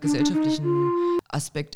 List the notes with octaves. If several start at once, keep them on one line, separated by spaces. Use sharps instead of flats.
D4
D4
D#4
F4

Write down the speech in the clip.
gesellschaftlichen Aspekt